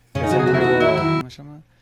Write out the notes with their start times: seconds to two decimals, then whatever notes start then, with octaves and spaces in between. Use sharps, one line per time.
0.15 C#3 C#4
0.23 D#4
0.31 F#3 F#4
0.39 G#4
0.46 A3 F#4
0.54 E4
0.60 D#4 F#4
0.80 D#3 E4
0.97 F#3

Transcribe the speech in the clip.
es. el nuevo, ¿cómo se llama?